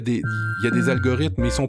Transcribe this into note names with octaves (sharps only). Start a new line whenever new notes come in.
A2 F6 G6
F3
F#2
B1 D4 C5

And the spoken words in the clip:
des il y a des algorithmes, mais ils sont